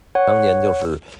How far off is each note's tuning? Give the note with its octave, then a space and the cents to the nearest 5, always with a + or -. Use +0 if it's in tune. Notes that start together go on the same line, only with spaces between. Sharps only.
C#5 +0 F#5 +0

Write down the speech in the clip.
当年就是